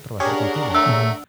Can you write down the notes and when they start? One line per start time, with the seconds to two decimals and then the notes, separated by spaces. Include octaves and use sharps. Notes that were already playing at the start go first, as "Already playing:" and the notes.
0.20 C#4 D4 G4 G#4 A#4 C#5 F#5
0.75 A3 E6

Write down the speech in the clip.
trabajar contigo.